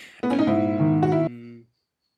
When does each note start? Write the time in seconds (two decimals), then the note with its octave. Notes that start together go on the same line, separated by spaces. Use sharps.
0.23 B3
0.30 C#4
0.39 D#4
0.47 G#2 E4
0.79 D#3
1.03 F#4
1.12 E4